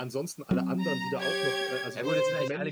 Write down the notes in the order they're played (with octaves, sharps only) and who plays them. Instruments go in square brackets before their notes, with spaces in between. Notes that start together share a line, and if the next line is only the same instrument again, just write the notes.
[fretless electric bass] F#3 C4
[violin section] A#5
G4 C#5 G#6
C5